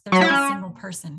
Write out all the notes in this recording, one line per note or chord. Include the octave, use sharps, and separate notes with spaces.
F#3
E4
C#4